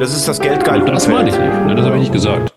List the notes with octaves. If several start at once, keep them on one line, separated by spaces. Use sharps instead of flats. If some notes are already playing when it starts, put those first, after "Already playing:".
Already playing: C#3 B4
E4
G#3
C4 G4
F#4
D#4 F4
G#3 D4
C4
B3 D4
G#2 F4
A#3 G4
G3 G#4
A3 A4
C3
E3
F2
A#2 G#4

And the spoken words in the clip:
Das ist das geldgeile das Umfeld. Das meine ich nicht. Ne, das ja. habe ich nicht gesagt.